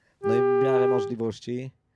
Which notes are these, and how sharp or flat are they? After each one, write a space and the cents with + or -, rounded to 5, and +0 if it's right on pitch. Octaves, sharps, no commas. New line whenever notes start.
G4 +20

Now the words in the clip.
no i w miarę możliwości,